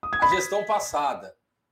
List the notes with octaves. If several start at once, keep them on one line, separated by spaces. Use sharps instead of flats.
D#6
G#6
B5
B6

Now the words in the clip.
a gestão passada.